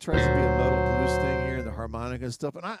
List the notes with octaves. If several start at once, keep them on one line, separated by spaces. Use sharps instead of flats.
D2 A#2 F#3 C5